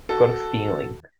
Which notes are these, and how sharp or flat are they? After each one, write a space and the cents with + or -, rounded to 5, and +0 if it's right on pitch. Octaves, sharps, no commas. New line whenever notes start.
F#4 +0 A4 +0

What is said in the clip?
got a feeling.